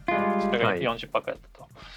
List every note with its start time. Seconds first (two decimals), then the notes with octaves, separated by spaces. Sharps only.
0.08 F4
0.11 G#3
0.14 G3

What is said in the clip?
それがはい。40%くらいだったと。